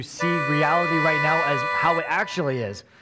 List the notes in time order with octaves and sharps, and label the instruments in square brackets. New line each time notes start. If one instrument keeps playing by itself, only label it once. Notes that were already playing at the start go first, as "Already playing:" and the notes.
[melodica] B4 D5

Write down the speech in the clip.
see reality right now as how it actually is